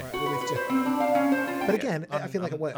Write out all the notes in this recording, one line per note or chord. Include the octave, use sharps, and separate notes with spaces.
F#4
B4
B4
C5
C4
D4
F5
C#4
C5
F4
G5